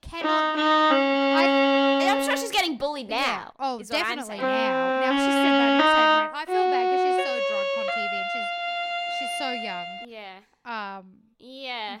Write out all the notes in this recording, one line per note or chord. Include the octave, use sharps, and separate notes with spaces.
D#4
D#4
C#4
C4
C#4
D#4
F#4
C#5
F5